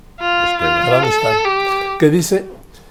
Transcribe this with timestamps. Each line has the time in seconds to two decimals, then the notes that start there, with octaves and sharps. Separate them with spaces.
0.20 F4
0.62 F4
1.03 A4
1.45 G4